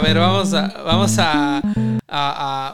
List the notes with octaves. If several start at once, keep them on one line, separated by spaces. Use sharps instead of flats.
G#3
A2 G3
A2 A3
D4
G#3
B2 A3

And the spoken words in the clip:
ver, vamos a vamos a, a-